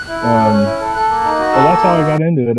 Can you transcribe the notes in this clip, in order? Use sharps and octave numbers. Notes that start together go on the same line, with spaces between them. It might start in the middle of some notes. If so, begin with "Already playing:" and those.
Already playing: F#6
E4
A4
C#4 F#6
C#4
E4
A4
A4 F#6
A#3
D#4
F#4
A4 E6
A#3
D#4
F#4